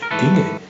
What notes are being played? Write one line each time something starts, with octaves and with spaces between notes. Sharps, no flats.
A#4
G#2 E3 A3 A4 B4